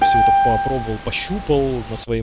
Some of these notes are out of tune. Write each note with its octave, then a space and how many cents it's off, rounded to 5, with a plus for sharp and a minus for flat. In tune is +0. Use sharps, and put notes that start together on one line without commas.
G5 +15